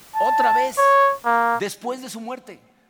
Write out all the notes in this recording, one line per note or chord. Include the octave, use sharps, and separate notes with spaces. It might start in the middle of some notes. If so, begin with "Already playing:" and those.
A5
C#5
A#3